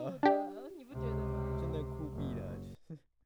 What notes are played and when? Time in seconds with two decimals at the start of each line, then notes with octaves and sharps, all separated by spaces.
0.23 D4 G4
0.94 C#2 C3
2.14 F#1